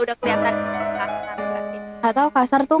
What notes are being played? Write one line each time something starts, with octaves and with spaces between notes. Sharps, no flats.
G#2 G#3 B4
D5
E5
D5
D5
F#5
E5
F#5
G#5
F#5
G#3 D5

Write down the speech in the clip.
udah kelihatan "Ih, kasar enggak deh atau kasar tuh